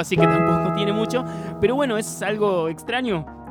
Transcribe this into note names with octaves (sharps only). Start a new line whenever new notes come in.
E3 G#4 E5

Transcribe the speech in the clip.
así que tampoco tiene mucho. Pero bueno, es algo extraño.